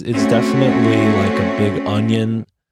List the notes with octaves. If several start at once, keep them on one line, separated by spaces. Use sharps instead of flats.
A3 C4 C#4 F#4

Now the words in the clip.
it's definitely like a big onion